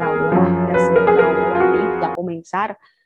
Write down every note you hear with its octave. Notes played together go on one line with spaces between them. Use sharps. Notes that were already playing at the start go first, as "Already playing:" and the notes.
Already playing: G#4 A#4
F#2 F3
B4
A#4
G#4
A#4
F4
F#4